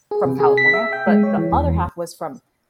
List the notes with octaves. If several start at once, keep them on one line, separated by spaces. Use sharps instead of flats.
G#4
C3
G#4
B6
E5
G5
G#3
C#5
E3
E2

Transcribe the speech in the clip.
from California, but the other half was from